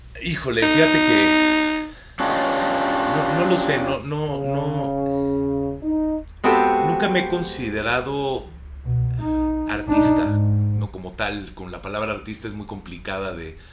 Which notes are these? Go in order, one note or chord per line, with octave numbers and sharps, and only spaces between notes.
D#4
C#4 D4 F4 G4 C#5 D#5
C#3
D#4
G#3 B3 C4 F#4 G4 A4
B2
D#4
D4 D#4
G#2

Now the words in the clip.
híjole, fíjate que no, no lo sé, no, no, no, nunca me he considerado artista, no como tal, con la palabra artista es muy complicada de